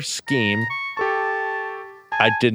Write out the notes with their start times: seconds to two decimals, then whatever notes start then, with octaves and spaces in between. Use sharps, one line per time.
0.28 A#5
0.70 C#6
0.97 G4 A4 A5 C#6
2.12 G#5 A5